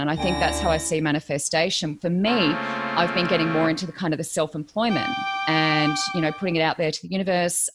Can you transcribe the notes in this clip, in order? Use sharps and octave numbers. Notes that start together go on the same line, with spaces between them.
D2 D3 C#4 E4 G5 G#5 A#6
C#3 A3 A#3 C4 F4
G5 D6